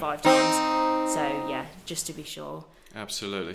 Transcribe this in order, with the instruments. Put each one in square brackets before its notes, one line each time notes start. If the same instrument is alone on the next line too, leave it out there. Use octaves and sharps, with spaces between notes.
[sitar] C4 D#4